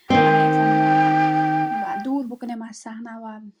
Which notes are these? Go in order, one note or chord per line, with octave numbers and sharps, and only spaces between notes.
D#3 C4 G5